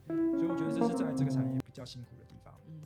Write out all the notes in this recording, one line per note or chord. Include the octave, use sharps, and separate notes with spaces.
E4
C#4
C#4
A#3
A#3
C4
C#3
C3